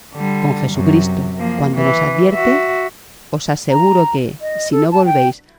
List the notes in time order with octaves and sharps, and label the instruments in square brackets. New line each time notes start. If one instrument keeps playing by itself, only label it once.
[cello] D3 G3
F#2 C3
F3 A#3
E3
F#4 E5
[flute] A#5
D#5
A4
A5
G5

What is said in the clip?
Con Jesucristo, cuando nos advierte, os aseguro que, si no volvéis